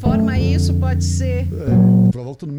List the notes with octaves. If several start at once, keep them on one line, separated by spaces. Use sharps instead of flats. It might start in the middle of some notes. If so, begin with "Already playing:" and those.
F#2 D#3 A3
F2 D3
A#2 F#3